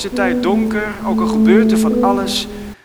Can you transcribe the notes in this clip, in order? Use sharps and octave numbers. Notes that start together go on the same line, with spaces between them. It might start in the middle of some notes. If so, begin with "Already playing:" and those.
B3
A3
A3
A3
B3
G#3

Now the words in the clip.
de tijd donker, ook al gebeurt er van alles,